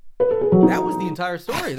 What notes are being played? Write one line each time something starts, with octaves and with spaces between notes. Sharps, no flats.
B4
A4
G#4
F#3
D#4